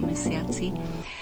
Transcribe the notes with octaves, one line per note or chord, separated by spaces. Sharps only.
B1 D4
B1
B1
E3